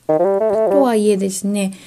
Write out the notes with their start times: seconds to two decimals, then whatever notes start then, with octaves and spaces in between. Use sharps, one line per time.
0.09 D#3
0.19 F3
0.24 G3
0.40 A3
0.50 G3
0.55 A3
0.67 F3
0.70 G3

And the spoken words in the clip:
とはいえですね